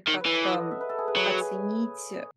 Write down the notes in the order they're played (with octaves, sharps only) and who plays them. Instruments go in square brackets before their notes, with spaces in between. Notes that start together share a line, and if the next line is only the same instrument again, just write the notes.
[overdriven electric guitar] D#3 [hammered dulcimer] C#5
[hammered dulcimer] B4
[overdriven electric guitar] E3
[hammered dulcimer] A4
D#5
F#5
E5
B4
A4
G#4
B4
[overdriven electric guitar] F#3 [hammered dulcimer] C#5
[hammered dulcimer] G#5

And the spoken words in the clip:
как-то оценить,